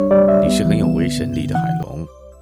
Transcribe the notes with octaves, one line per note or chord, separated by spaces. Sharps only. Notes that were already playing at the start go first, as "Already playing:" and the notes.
Already playing: G3 D4 C#5
G3 D5
G3 E5
B3
E3
B3
D3
G2
D3
E3 F#5